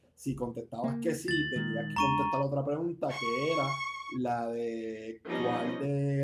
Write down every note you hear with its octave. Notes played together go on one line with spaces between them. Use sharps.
A#3
D2 A6 F#7
A#2 D#3 G#3
E2 G#3 D4 A#5 C#6 D#7
C#6
F3 G3 B3 C#4 D#4 D#5